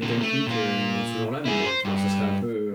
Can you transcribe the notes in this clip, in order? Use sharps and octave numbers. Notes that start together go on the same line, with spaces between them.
A#2 D3
A3
A#2 F4
E4 G#4
C5
G2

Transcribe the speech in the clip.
and click euh, dans ce genre-là, mais bon, enfin, ça serait un peu.